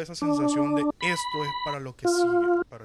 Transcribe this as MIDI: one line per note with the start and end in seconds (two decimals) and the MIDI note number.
0.22 0.90 62
1.01 1.74 83
2.05 2.62 65